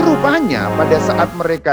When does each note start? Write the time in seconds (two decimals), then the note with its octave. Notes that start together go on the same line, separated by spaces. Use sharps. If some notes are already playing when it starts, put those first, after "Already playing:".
Already playing: C#3 F#3 C4 F4 G#4
0.48 G#2 F#3 C4 D#4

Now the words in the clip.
rupanya pada saat mereka